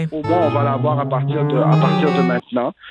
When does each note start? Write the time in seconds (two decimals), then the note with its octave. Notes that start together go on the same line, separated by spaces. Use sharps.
0.24 A2 A4
0.41 A#2 G#4
0.59 B2
0.76 C3
1.03 C#3
1.29 D3
1.54 D#3
1.72 G#4
1.80 F#3 G4
1.97 F3
2.06 F#4